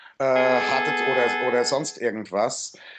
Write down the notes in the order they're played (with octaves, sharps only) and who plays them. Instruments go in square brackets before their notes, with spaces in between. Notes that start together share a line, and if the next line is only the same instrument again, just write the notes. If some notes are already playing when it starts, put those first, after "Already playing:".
[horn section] B3 G#4 A4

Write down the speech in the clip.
äh, hattet oder, oder sonst irgendwas.